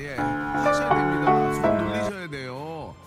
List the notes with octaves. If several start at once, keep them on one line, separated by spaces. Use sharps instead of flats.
D2
D2
D5 D6
D3 F#4 F#5
A3 F#4 F#5
G#2 E4 E5